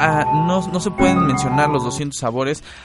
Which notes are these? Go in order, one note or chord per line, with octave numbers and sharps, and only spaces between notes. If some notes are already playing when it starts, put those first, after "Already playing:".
Already playing: C#2 B2
A5
A5
C#2 C#3 F#3 C#4 F#4 G5
A4
F#5
A5
B5